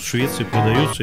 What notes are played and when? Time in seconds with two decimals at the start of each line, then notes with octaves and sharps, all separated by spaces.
0.20 F#2 A#2 E3 A#3
0.53 A2 D3 D#3 G3 B3 F#5 G#5 C6
0.75 E4 F#4 G4 A#4 C5 C#5 D#5